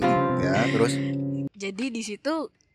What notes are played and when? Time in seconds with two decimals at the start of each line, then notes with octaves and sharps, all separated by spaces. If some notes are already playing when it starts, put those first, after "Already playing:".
0.02 G2 C3 F3 C4 F4
0.16 C#3
0.30 C3
0.43 C#3
0.56 C#3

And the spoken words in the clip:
Ya, terus jadi di situ